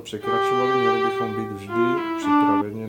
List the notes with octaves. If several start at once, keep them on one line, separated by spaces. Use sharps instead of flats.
G4
F4
E4
D4